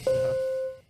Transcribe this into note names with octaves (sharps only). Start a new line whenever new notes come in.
C5